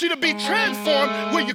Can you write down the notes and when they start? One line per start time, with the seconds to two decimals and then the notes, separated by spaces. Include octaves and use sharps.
0.24 G#3 D#4
0.44 C#4
0.59 C#4
0.65 C4
0.85 A3